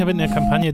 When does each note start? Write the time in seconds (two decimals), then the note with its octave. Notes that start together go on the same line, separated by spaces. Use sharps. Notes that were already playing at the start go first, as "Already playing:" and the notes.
Already playing: G#3 D#4
0.20 F5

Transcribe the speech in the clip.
habe in der Kampagne